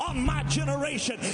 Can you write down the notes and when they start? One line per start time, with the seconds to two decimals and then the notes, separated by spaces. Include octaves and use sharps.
0.08 C#3
0.17 B3
0.26 C#3